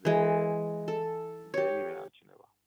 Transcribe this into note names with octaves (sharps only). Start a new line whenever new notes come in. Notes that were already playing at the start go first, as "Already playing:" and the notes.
E3 G#3
A4
G4 C#5